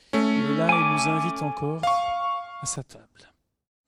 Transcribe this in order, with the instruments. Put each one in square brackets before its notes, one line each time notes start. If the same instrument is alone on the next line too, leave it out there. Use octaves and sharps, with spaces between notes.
[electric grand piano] A3 C#4
[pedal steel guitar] G#5 D6
[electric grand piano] F5 C#6